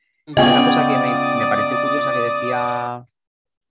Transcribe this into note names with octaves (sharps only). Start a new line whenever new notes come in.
C#3 B3 F4 D5 D#5 G5 C#6 D#6